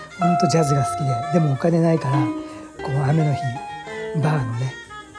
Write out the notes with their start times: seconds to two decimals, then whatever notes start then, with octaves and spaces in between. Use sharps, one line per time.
0.21 F5 E6
1.97 B4
2.13 D#4
2.79 G4
3.19 F5
3.55 G#5
3.87 A3
4.23 C4